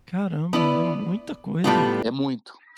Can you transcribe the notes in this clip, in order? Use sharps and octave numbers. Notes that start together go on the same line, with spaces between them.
B3 E4 B4 D5
A2 G3 B3 F4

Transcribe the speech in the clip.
Caramba, é muita coisa. É muito.